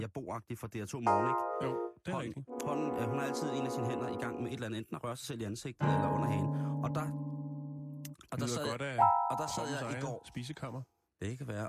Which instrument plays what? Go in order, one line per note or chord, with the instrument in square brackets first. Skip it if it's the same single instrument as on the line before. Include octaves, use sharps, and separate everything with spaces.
[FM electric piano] F4 G#4 A#4 C5 D#5 F5
[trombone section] A#3 B3 C#4 F4 F#4 G#4
[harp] D3 G#3 A#3 C4 C#4
[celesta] F5 G5 G#5 A#5 B5 E6